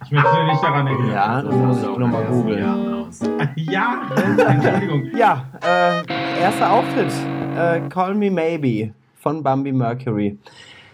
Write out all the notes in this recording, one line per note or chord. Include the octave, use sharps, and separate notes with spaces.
G#4 A#4 B4 C#5 A#5 C#6
G5 C6
B5 D6
G4 G#4
G3 G#3 B3 C#4 G4
A2 C3 E3 A3 C#5
G3 A#3
A#3 B3 D#4 E4 G#4 B4
C#4
C#6
D6
C5
D4
G5
B6
E4
C#4
D#5
C#3 E4 C5 F5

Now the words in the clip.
ich möchte nicht daran erinnern. Ja, das muss ich in mal googeln. Jahren aus. Ja, Entschuldigung. Ja, äh, erster Auftritt. Äh, Call Me Maybe von Bambi Mercury.